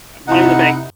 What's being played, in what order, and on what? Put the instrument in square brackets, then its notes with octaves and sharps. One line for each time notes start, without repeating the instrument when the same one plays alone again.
[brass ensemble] C3 E4 [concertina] D#4 F#5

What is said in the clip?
Money in the Bank